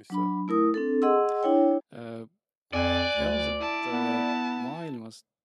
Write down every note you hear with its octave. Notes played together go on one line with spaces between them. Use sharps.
F#3 D4 B5
A3 E4 A#4 D#6
C4 D4 A4
G#4 D#5 F#5 C6 E6
D4 E4 C#5 G5
F2 D5 G#5 F#6
D2
E4 A5
B3